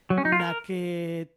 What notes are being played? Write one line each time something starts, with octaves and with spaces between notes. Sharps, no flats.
F#3
C#4
D#4
F4
A#4